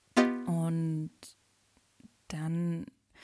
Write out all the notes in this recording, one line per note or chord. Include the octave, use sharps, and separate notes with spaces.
B3 F4 G4 D#5